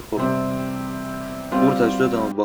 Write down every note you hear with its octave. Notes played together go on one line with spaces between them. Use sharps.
C3 G3 C4
G3 C4 F4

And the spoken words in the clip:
خب قورتش دادم و با